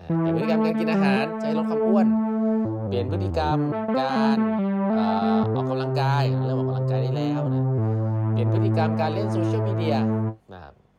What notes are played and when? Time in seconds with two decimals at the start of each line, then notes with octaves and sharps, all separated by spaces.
0.10 E3
0.41 A3
0.74 A3
0.94 G3
1.16 A3
2.65 A2
2.87 G2
3.09 G2
3.30 E2
3.51 D3
3.72 A3
3.88 A3
3.94 C4
4.09 C4
4.16 A3
4.37 A3
4.58 G3
4.90 A3
5.22 A3
5.43 A2
5.55 C3
7.14 D3
7.46 C3
7.78 A2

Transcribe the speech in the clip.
เปลี่ยนพฤติกรรมการกินอาหารจะให้ลดความอ้วนเปลี่ยนพฤติกรรมการออกกำลังกายเริ่มออกกำลังกายได้แล้วนะเปลี่ยนพฤติกรรมการเล่นโซเชียลมีเดียนะครับ